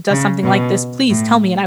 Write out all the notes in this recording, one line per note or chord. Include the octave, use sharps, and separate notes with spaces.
C#3
B2
A2